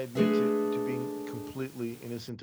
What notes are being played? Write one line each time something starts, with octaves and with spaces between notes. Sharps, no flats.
G#3 A3 D4 G#4 B4 E5